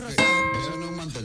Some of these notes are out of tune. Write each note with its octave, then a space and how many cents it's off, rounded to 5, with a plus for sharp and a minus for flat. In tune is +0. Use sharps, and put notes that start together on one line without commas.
E4 -35 C5 +25